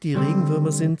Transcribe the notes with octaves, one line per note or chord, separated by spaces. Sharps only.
D3 G3 C4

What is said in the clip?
die Regenwürmer sind,